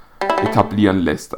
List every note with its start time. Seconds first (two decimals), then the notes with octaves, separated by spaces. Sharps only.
0.21 G3
0.30 E4
0.38 G3
0.46 A3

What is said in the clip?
etablieren lässt.